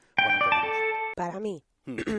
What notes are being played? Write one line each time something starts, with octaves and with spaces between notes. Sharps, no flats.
G5
G5
D5
A5
A4